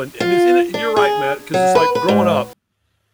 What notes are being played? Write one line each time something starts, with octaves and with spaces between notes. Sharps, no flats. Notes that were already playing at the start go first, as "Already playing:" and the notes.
F4
D4
G#4
F#3
B4
B4
G#2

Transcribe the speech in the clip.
And and it's in it. You're right, Matt, because it's like growing up.